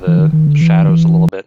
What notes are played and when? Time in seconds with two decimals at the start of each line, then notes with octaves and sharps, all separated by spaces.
0.07 E3
0.18 D#3
0.33 D#3
0.47 D3
0.61 E3
0.83 D#3
0.89 E3